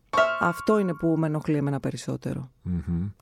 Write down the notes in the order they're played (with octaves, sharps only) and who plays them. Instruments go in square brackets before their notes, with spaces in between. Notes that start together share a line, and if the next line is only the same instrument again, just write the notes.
[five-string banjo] C5 E5 [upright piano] C#6 F6